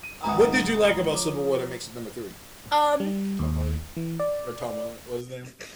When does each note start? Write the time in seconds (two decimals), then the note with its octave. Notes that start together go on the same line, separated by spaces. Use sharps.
0.03 D#7
0.24 G#1 C#2 F#5 A#5 D#6
1.13 F3 C#5 D6
3.00 G3
3.39 D#2
3.97 E3
4.20 D5